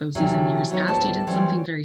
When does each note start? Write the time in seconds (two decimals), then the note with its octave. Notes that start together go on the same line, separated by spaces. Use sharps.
0.15 C3 D#3 E3 F#3 D4
0.70 E3 F#3 B3 D#4 F#4 C#5
0.88 D2 A2 B3 D4 C5 A5
1.27 E3 F#3 G3 C4